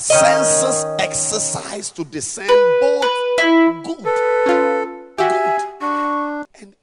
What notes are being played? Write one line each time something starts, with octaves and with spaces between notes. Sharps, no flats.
D#3 C#4 D#5
B4
B4
E4
A4 B4
C#4 F4
F#4 G4 E5 G#5
D4 C#6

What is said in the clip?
senses exercised to discern both good, good and